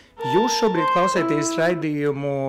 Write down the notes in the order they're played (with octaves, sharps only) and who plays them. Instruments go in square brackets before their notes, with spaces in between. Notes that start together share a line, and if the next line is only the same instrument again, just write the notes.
[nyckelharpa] A#4 A5
C5
E4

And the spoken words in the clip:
Jūs šobrīd klausāties raidījumu